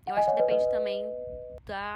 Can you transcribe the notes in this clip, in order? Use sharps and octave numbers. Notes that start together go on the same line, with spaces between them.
F#5
D#5 G#5
C#5 F#5
B4 D#5
B4 D#5